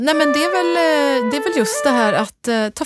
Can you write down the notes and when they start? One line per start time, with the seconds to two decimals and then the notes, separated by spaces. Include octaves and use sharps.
0.12 D5
0.53 B4
1.33 A4
1.74 D5